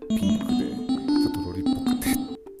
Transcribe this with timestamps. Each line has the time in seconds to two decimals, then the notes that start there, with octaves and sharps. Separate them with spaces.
0.10 A3
0.23 G3
0.29 A3
0.49 B3
0.89 C4
1.08 D4
1.66 C4
1.87 B3
2.06 C4